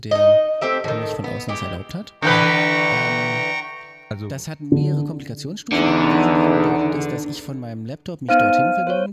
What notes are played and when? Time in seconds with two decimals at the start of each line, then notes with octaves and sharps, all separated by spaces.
0.11 D#4 D#5
0.61 A3 C4 G4 E5
0.84 A2 D#3
1.24 B3
1.48 G#3 E4 G4
2.22 D3 E3 B4 G5 A#5 C#6
4.72 D3
5.72 E2 D3 D#4
8.29 B3 D#4 C5 F5 F6 D#7
8.87 C5 C#5